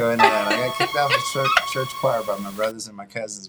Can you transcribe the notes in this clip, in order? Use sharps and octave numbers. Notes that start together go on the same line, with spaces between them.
E5 A5 C#6 D#6